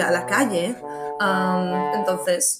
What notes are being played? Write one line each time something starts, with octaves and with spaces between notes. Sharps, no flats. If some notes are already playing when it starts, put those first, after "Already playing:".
Already playing: B2
D3
D3
D3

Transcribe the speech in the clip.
a la calle, am, entonces,